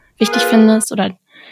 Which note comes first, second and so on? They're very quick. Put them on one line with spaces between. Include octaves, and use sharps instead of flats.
G#4 A#3 B4 F4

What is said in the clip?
wichtig findest oder